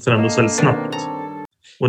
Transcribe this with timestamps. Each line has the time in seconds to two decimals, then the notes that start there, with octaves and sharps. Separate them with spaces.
0.15 D3 A#3 D#5
0.58 B2 D#3 C4 D4
0.92 G2 A4 C#5 A#5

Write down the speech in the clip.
förändras väldigt snabbt. Och